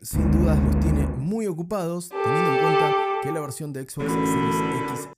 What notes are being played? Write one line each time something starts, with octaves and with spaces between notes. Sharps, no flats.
G#1 D2 G#2
G4 A4
A1 F#2 B2 D3 B5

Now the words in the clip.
sin dudas los tiene muy ocupados, teniendo en cuenta que la versión de Xbox Series X